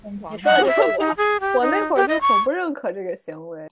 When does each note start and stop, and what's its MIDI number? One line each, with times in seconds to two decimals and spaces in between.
0.45 0.61 78
0.68 0.95 76
1.00 1.12 63
1.17 1.37 68
1.41 1.60 67
1.61 1.87 63
1.96 2.05 67
2.08 2.18 75
2.21 2.39 85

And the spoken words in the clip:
你说的就是我。我那会儿就很不认可这个行为。